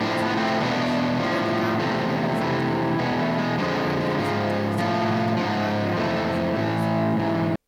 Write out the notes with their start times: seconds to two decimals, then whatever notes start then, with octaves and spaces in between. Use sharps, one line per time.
0.01 A2 F3 D4
0.13 C4
0.26 B3
0.37 A3 C4
0.60 E2 B2 B3 D4
1.20 A2 F3
1.79 E2 C3 F3 A3 C4
2.39 F2 C3 E3
2.99 E2 B2 G#3 B3
3.19 A3
3.38 G#3
3.58 F2 D3 F3 G#3
4.19 G#2 F3
4.78 A2 F3
5.37 G#2 F3
5.97 F2 E3 A3
6.56 A2 E3
7.16 G#2 E3